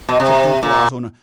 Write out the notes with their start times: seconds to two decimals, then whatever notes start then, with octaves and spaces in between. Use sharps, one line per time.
0.09 B2
0.20 C3
0.63 A#2